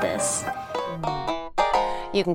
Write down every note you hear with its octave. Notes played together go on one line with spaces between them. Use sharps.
B4 C#5
A#3 F#4
E3 E4 B4
G4 G#4 A#4 D5 D#5
F3 G#3 A#4 F#5 B5